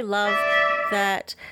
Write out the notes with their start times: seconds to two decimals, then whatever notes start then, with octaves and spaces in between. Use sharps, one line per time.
0.25 D5 E5